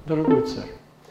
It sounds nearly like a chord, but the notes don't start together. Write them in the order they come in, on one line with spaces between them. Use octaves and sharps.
A#4 C4 A4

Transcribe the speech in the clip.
Дорогой царь,